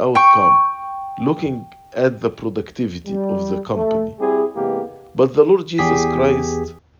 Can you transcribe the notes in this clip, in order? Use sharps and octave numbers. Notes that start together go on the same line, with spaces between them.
G5 C#6
G3
A3
G3 C4 E4 G4 G#4
C3 E3 G#3 A#3 B3 G4
E2 G4 G#4 B6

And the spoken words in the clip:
outcome, looking at the productivity of the company. But the Lord Jesus Christ